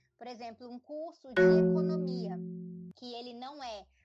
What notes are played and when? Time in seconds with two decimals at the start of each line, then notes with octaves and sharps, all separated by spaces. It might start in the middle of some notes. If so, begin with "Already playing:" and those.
1.36 F3 A3 F#4 C#5 F#6 A#6